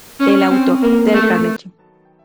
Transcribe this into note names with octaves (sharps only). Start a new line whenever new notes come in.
C#4
C4
A#3
A3